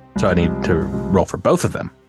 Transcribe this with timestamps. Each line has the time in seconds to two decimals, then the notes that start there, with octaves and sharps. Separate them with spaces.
0.16 C2
0.41 C3 F3 G#3
0.66 C2
0.92 C3 F3 G#3